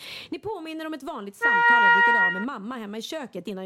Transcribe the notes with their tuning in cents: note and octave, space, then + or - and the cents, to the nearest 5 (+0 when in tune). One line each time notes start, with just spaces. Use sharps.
A#4 +25